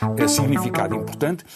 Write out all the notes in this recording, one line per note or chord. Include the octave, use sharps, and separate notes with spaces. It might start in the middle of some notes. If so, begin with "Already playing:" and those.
A2
D4
A2
F#3
E3
A2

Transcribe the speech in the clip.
eh, significado importante.